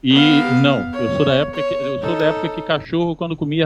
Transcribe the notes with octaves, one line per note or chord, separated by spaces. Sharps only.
B3 F5
C#5
C#5
D#4 A4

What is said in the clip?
E não, eu sou da época que eu sou da época que cachorro quando comia